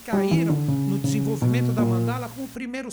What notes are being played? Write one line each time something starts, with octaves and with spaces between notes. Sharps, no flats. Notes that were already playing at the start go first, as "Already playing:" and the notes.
G3
E3
D3
C#3
C#3
B2
A#2